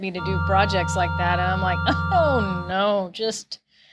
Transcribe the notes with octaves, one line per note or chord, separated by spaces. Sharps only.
F2 D#3 F3 A#5 D6 F6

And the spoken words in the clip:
me to do projects like that, and I'm like, oh no, just,